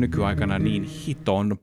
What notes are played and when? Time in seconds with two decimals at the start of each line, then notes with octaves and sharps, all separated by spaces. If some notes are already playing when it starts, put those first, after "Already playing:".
Already playing: E2 B2
0.14 D#3
0.37 D3
0.60 D#3